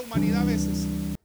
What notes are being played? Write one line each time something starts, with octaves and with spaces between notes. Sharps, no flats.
D2 C3 E3 G3 D4